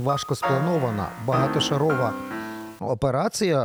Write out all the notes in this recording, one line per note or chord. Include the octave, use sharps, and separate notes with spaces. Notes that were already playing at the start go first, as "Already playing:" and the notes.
D#6
A#1 C#5 F5 A#5 D#6
D2 A2 D#3 C4 D#6
G2 C4 F6
A2